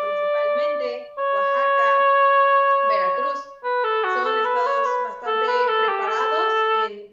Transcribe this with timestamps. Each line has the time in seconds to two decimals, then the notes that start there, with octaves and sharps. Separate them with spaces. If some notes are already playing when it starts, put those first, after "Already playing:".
Already playing: D5
1.18 C#5
3.64 B4
3.84 A4
4.04 F#4
4.25 A4
4.45 B4
4.66 C#5
4.86 B4
5.26 A4
5.47 B4
5.68 A4
5.88 G4
6.08 A4